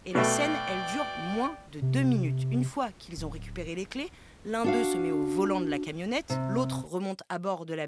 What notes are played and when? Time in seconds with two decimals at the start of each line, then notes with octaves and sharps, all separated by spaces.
0.15 B2 A3 D5 G5
1.82 C3
3.16 D1
4.64 D4 F#4 F5
6.30 C3